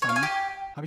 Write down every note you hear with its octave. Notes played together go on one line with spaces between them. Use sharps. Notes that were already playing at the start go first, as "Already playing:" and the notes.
C#5
F5
G#5
G4